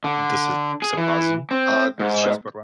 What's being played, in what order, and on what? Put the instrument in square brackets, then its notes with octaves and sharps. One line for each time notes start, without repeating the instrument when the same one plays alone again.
[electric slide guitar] D3
G#4
E3
C4
G#2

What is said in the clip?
да се съпази а, през 21 чак,